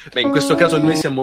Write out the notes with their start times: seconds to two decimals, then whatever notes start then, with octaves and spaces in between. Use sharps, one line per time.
0.24 C#4
0.54 E4
0.83 D#3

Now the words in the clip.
beh, in questo caso noi siamo...